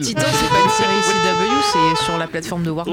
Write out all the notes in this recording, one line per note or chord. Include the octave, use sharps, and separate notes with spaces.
D#4
A4
B4
A4
G#4
B4
A4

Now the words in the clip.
Titan, c'est pas une série CW, c'est sur la plateforme de Warner.